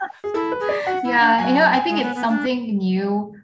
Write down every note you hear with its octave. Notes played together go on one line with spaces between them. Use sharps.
G#4
E4 A4
B4
G#4
D5
F#4 F#5
E4
D4
F#3 G#5
A5
G#5
G#3
B3
B3
D4